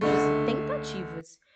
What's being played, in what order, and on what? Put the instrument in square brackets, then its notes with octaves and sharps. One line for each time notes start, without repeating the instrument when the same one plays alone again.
[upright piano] C#2 D3 A3